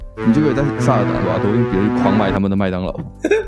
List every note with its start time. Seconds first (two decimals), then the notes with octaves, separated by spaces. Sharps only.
0.16 A2
0.76 B2
1.98 C#3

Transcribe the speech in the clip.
你就可以在萨尔瓦多用比特币狂买他们的麦当劳。